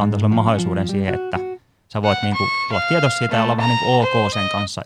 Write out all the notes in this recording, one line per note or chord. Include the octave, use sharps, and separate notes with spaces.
G#2
F3
C#4
F3
G3
F#4
F#4
F#5
C#6
F5
A3
A#5
C5
D#5